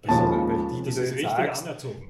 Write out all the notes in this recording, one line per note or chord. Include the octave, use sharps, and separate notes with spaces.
D#2 C#3 F3 G#3 A5